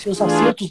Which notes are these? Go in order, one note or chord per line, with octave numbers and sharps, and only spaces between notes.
E3 A3 D4 F4 G#4